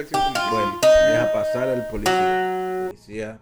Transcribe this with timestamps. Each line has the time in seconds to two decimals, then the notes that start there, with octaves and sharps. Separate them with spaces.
0.14 G4
0.35 F4
0.83 D#4
2.06 F#3